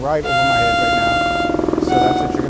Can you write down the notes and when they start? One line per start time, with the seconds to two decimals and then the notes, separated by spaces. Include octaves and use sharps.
0.26 F5
1.89 F#5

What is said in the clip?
right over my head right now. So that's what you're